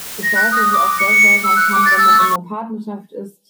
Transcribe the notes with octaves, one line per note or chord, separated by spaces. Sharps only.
A#6
F#6
D#6
D6
C#7
E6
F#6
D6
A6
E6
C#6